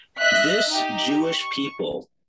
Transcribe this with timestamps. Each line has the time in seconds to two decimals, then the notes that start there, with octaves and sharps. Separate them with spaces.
0.20 D#5 E5 F#6 B6
0.69 D#4 G4
1.22 C#6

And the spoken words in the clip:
this Jewish people